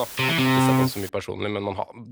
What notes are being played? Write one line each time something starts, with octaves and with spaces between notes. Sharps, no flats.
C3
E3
C3